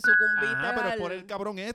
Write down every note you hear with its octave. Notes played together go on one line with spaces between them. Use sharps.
F#6 G#6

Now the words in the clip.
sucumbiste Ajá, pero es al- por el cabrón este.